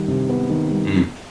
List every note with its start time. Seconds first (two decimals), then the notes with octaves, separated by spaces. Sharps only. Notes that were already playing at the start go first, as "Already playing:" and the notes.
Already playing: D#3 G3
0.08 C3
0.29 B3
0.50 D#3
0.71 G3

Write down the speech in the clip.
うん、